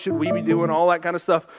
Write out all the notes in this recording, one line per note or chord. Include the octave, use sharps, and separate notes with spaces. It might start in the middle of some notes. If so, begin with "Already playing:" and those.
A2 E4
E5
A3 D5
D3 A4